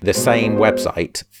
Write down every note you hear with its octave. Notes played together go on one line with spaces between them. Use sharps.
B2 G#3 C5
C5
C5
C5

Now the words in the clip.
the same website